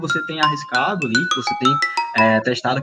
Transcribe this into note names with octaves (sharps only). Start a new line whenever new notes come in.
F6
C6
F#6
E7
F#6
D#6
G#5
E6
B6
A#5
B5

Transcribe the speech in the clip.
você tem arriscado ali, que você tem é, testado